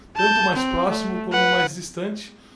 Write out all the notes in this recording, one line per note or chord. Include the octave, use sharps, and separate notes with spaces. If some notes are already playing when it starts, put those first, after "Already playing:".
A5 G6
C4
A3
B4 F#5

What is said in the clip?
tanto mais próximo como mais distante